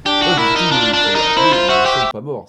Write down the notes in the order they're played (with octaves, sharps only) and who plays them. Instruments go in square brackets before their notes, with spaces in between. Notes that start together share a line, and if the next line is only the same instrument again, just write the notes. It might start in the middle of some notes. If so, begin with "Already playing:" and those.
[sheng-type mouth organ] D4 [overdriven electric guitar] G4
[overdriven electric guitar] F#4
[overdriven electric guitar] E4 [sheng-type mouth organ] A#4
[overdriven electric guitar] D#4
[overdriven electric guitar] D4 [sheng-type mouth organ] F4
[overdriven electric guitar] D4
[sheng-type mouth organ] A#4
[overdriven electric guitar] D#4
[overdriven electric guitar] E4 [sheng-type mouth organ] C5
[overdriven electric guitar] F4
[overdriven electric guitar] F#4 [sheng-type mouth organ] E5
[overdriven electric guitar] G4